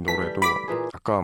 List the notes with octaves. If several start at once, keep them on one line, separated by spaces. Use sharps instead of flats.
E3 A3 B6
G3
B5 D6 B6
A#2 E3 G#4